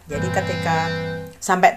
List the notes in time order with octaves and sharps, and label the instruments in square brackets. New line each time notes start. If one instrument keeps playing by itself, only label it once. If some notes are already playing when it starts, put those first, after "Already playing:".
[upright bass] G2 A#2 [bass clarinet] E3 [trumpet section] C4